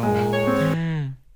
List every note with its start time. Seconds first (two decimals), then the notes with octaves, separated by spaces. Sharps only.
0.03 G#3
0.33 C#5
0.47 C4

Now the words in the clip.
오. 음.